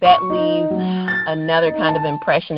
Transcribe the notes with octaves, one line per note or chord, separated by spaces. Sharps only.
C#6
D#4
F#3
A6
D#4
A5